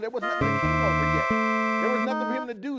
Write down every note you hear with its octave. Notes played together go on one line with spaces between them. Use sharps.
F4 D#5
G#2 C#3 C5 E5 D6
D#2 D#3
A3
D#4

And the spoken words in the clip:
There was nothing to king over yet. There was nothing for him to do.